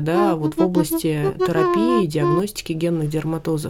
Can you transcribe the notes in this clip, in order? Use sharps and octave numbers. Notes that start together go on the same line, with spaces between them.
F4
E4
D#4
E4
D#4
E4
G4
F#4
F#4
F4
E4
F4
F4